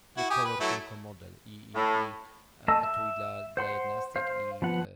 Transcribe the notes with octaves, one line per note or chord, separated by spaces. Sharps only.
E4 F#4
G4 G#5 D#6
B4
F#3 A3 E4
A2
A3 D#5 A5 E6
E5
C5 F#5 C6
C5 F5
F3 B3 F#5